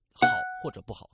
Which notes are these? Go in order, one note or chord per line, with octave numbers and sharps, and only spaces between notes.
F#5